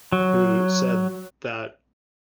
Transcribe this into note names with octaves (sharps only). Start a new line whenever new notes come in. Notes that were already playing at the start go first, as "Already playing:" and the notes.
F#3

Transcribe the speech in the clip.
who said that